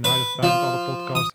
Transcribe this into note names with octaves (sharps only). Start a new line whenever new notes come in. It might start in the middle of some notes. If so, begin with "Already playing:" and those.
B4
F3
D#6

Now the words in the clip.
de huidige tijd met alle podcasts